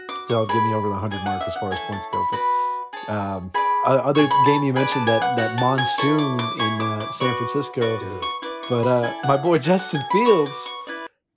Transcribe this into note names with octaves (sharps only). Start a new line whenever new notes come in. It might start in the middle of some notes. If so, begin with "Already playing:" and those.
Already playing: F#4
D6
C#6
G#4 D5 B5
G#4 D5 G#5
F#5
E5
F#5
E4 A4 C#5 G#5
A5
B5
F#4 B4 D5 B5
G#4 C#5 A5
G#4 D5 B5
G#4 C#5 C#6
B5
A5
G#4 B4 D5 B5
A5
G#5
F#5
F#4 C#5 F#5
A5
G#5
E4 A4 C#5 C#6
D6
D6
E4 G#4 C#5 C#6
D6
D6
F#4 B4 D5 C#6
F#4 B4 D5 C#6
C#6
E4 B4 D5 D6
C#6
B5
E4 A4 D5 G#5
F#5
E5
F#4 A4 D5 F#5
F#5
G#5
B5
F#4 B4 D5 C#6
D6
C#6
E4 B4 D5